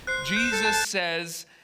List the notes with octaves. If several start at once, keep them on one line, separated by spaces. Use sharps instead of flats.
C5 F#6 C7
G6 E7
A4
A5